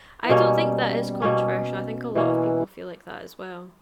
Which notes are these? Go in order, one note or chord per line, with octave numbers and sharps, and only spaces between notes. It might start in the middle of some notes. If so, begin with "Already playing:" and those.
E3
B2 G3 A#3 C#4
B2 A#3 C#4
B2 E3 A#3 C#4